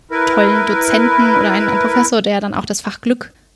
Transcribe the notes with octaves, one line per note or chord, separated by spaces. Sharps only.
E4 A#4 B4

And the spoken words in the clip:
tollen Dozenten oder einen, einen Professor, der dann auch das Fach Glück